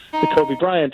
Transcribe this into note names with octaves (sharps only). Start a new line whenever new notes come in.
D#4